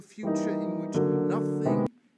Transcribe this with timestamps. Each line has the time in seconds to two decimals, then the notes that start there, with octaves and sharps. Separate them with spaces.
0.23 E3 G3 A#3 D#4
0.94 D3 F#3 A#3
1.65 C3 D#3 G#3 B3